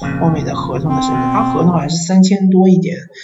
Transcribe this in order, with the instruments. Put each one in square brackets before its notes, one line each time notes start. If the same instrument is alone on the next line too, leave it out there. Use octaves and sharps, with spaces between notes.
[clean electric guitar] F2 A#2 C#3
[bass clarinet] C4
[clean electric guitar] B2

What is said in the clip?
后面的合同的身价，他合同还是三千多一点，